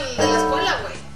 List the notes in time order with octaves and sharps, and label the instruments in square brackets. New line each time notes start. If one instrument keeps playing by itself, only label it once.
[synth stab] G2 G6 [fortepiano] D#4 C#5 [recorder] A4 [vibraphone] D5 F#5 B5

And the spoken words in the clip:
de la escuela, güey.